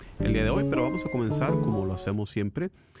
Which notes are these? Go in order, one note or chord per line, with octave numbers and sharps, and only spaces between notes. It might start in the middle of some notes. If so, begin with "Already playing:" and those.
G#1 D#3 G3 D4
C#3 C#4 G#4
D#4 C5 C7
D3 D#4 A4
D3 E3 A3 G#4 B4
F#4 C#5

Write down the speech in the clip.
el día de hoy, pero vamos a comenzar como lo hacemos siempre,